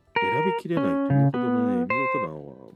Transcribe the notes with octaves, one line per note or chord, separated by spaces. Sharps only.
A#4
C#4
C#3
B3
C5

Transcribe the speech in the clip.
選びきれないというほどのね、見事な、